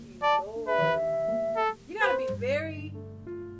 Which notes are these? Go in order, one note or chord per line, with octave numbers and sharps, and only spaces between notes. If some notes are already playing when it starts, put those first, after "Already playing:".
D5 A5
B4 E5
A4
B4 C5